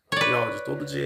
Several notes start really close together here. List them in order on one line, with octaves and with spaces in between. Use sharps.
C#5 D5 B4